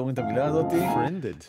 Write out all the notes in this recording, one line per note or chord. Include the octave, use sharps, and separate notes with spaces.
F2 F5
C#3 F3 G#3
F2
C#3 F3 G#3
F2 F5
A#5
D#3 G#3 G#5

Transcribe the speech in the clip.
אומרים את המילה הזאתי פרנדד.